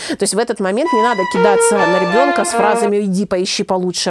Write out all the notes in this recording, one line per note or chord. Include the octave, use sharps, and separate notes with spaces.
B5
A#4
D5 A5
F4
A#3